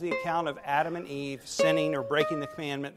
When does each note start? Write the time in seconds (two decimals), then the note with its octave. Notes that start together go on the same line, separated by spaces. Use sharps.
0.11 C5
1.59 C#5
2.20 D#5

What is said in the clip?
the account of Adam and Eve sinning or breaking the commandment